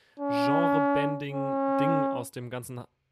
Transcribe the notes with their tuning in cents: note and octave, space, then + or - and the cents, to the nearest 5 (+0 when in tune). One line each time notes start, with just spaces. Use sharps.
C#4 +35
C#4 -25